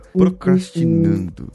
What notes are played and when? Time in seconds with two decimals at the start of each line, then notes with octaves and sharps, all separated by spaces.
0.15 F#3
0.46 F#3
0.77 E3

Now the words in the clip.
Procrastinando.